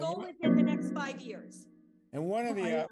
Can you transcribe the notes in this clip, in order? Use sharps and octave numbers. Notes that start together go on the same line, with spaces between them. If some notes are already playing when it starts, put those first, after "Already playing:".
F3 F#3 A#3 C4 D4 D#4